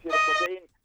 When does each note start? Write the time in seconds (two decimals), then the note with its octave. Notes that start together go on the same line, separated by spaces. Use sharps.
0.11 D#5